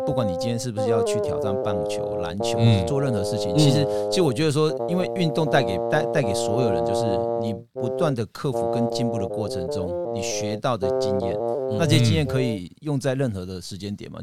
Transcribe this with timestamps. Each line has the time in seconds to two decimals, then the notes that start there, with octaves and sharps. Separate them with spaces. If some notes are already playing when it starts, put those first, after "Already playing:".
Already playing: C4
0.77 C4
0.86 A#3
1.05 G#3
1.25 D3
1.43 C3
1.63 G#2
2.39 A#2
2.65 A#2
2.90 G#2
4.69 C3
4.79 A#2
4.89 G#2
4.98 A#2
5.46 A#2
6.14 G#2
6.22 A#2
7.76 C3
8.53 A#2
8.91 A#2
9.29 G#2
9.48 C3
9.67 D3
9.87 F3
10.05 A#2
10.31 G#2
10.82 C3
11.21 A#2
11.30 G#2
11.39 A#2
11.54 D3
11.58 C3
11.84 D3
12.25 C3
12.36 D3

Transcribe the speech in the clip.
不管你今天是不是要去挑战棒球、篮球，或是做任何事情，其实，其实我觉得说，因为运动带给带带给所有人，就是你不断的克服跟进步的过程中，你学到的经验。那这些经验可以用在任何的时间点嘛？